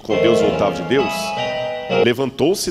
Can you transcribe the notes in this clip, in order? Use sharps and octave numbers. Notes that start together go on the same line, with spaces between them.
D#3 A3 C5 C6
E2 F4
C#4
E5 G#5 B5 C#6 D#6
B4 D#5 G5 A#5
F#3 A#3 C4 F#4 G#4 A#4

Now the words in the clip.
com Deus voltava de Deus, levantou-se